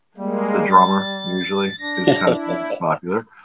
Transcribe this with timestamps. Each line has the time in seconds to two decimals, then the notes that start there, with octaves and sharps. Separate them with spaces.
0.17 G3 G#3 A#3
0.71 A6
1.79 D4 A#6
2.27 E4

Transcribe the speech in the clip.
the drummer usually is kind of popular,